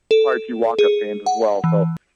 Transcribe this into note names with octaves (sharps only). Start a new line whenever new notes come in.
A4
G#4
F#5
E3